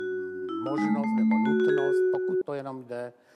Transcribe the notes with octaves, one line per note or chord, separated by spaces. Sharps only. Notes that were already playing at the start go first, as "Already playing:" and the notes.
Already playing: F#4
E4
D#4
G#3
A3
A3
A3
A3
F#4
F#4
G#4
F#4